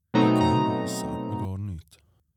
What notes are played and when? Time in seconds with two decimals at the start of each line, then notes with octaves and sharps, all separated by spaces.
0.14 B2 F#3 A3 C4 D#4 A#5
0.41 A#5